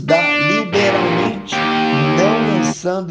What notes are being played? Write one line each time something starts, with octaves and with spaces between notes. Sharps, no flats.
D4
G2 A#2
D#2 G4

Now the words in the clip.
dá liberalmente, não lançando